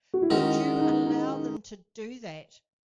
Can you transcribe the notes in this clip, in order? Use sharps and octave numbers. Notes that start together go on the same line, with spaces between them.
F#4
E4
D#3 G#3 C#4 D#4 F#4
D#4
D#4